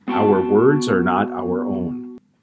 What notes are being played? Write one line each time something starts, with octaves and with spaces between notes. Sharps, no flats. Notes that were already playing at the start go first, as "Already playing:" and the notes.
B3 F#4 G5 A5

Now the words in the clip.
our words are not our own.